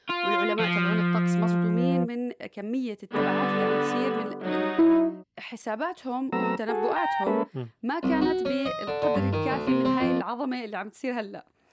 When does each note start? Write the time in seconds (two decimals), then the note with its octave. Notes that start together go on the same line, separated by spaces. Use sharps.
0.09 F4
0.59 F3
3.13 D3 G3 B3
4.41 F#3 D#4
4.78 E4
6.33 F#3 A3 B3 C4 A#5 E6
6.69 F#4 G#4 A4
6.96 G5 A#5
7.27 G#3 A#3 C#4 A4 B4 E5
8.03 C2
8.22 F#4
8.45 C#4
8.65 D#5
8.88 D3
9.02 D3
9.15 G2
9.33 D#3
9.51 D2
9.67 C3
9.85 C4
10.00 F2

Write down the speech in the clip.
والعلماء تبعون الطقس مصدومين من كمية التبعات اللي عم تصير من حساباتهم وتنبؤاتهم م. ما كانت بالقدر الكافي من هاي العظمة اللي عم تصير هلأ